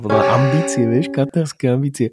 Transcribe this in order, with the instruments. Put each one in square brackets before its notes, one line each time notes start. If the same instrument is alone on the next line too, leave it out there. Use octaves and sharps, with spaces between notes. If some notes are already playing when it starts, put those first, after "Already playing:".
[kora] C#4 G4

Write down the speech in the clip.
Podľa ambície, vieš, katarské ambície.